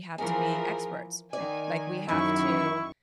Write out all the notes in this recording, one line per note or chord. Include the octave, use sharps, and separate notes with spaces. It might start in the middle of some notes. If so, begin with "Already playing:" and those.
E3 F3 G#4 A#4
D#3 D5 G#5
F#2 D#3 D#4 E4 C#6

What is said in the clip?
have to be experts, like we have to,